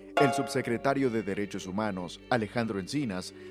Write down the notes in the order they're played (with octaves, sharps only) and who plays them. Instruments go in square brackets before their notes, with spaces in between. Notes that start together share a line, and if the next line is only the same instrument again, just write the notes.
[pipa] G#4 C#5 F5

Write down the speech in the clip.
el subsecretario de Derechos Humanos, Alejandro Encinas,